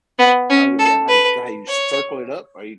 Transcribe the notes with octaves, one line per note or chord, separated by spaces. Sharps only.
B3
C#4
A4
B4
C#5